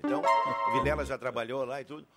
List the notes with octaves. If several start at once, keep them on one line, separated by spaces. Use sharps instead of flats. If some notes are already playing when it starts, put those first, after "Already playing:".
D4 G4
C#5 E5 A#5 C6
C#2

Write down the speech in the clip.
Então, o Vilela já trabalhou lá e tudo.